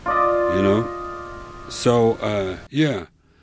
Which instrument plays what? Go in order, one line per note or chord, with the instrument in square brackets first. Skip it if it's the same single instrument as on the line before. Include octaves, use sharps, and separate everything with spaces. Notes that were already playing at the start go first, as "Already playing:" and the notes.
[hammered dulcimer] F4 D5 D#5